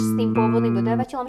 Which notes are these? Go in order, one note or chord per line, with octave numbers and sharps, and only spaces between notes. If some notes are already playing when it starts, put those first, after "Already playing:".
Already playing: A2
A#2